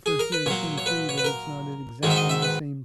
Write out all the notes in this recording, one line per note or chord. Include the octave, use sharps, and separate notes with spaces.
G#4
A#4
B4
A#2 F#3 C#5
C#5
B4
C#5
B4
A#4
G#2 D#3 F#3 C#5
E5
D#5
E5
B4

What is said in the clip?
first year in 23 that it's not at exactly the same